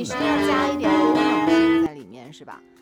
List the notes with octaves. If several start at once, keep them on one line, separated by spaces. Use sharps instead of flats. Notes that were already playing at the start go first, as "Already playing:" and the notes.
B3
G#3 A#3 D4
G3 A3
F#3 G#3
F#3 G#3 D#4
G#3 A#3
A3 B3 E4